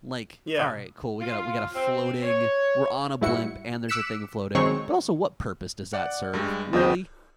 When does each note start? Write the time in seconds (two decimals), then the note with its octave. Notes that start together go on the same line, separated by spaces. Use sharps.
1.21 F4
1.75 C4
2.23 C#5
3.21 G#2 G3 E4 F#4 C#7
3.89 D6 E6 F#6 B6 C#7 E7
4.55 D#3 F#3 G#3 C4 C#5 C#6
5.93 D5 F#5
6.33 G2 G3 G#3
6.73 D#2 C#3 B3 C4 D#5 G6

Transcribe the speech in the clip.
Like, Yeah. all right, cool. We got a we got a floating. We're on a blimp, and there's a thing floating. But also, what purpose does that serve? Really?